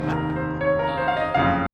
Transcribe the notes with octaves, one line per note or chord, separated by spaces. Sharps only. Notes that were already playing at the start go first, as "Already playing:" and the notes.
Already playing: F1 D#2 D#3 C5
A#4
C5
C#5
A#4
C5
F5
D#5
F#1 F2 C#3 F5